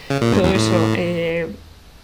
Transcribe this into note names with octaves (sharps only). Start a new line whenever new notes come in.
C#3
A#2
G2
E2
A2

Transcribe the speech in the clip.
todo eso eh,